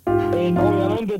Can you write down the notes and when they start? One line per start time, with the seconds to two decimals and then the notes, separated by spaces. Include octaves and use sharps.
0.07 G#2 F4 G4
0.23 G#2
0.39 F3
0.56 G#2 D#4 F4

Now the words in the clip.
en obviamente